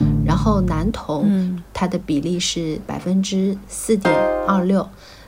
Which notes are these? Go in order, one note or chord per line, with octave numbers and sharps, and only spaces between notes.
A1 D3 A3 D4
D#4 F4 G4 C5 D#5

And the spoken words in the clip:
然后男童他的比例是百分之四点二六。